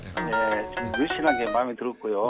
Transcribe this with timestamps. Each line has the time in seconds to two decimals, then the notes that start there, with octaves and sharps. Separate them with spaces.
0.17 D#3
0.33 A#4
0.51 F#3
0.77 F#3
0.94 G5
1.10 F#4
1.27 F#5
1.47 D#5